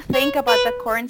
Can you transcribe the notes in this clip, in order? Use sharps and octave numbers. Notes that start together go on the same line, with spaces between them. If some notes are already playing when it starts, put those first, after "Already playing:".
C#5
B4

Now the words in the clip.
think about the current